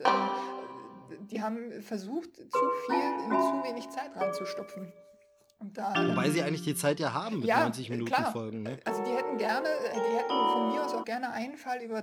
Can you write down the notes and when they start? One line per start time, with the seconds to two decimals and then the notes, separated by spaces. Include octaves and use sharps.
0.05 G3 C4
2.53 G#4 B4 C6
2.90 C#4 E4 F4 F5 G#5 A5
3.30 C#4 F#4 E5 G#5 B5
4.21 G#4 D5
5.95 F3 D4 F4 G4
8.87 F#3 A4 A#4
9.49 C5
9.94 A#4 G5 G#5
10.29 F#3 A#3 B3 D4 E4 D5